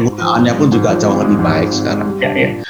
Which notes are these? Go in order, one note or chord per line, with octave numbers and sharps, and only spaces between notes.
G#2
F3
G#1
G#3
G#2
F3
G#1
G#3
G#2
F3
G#1
G#3
G3
D4
A#2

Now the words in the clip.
penggunaannya pun juga jauh lebih baik sekarang. Ya, ya.